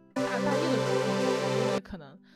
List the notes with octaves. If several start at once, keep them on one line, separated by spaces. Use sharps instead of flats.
C3 G3 C4 B4 D5
A4 C5
G4 B4
G4 B4